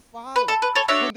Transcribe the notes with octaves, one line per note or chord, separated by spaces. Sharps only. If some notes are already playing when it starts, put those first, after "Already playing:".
B4
A4
B4
A4 C#5
D4 F#4 A4 C#5 E5